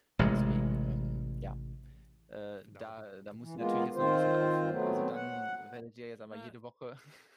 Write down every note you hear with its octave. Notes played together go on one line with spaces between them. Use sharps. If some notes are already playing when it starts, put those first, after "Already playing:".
A1 C3 G#3
E3
G#3 A#3 B3 F4
D#3 C4 F4 C5
F#3 A3 B3 C4
F#5